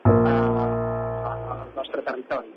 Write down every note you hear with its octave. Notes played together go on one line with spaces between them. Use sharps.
A#1 A#3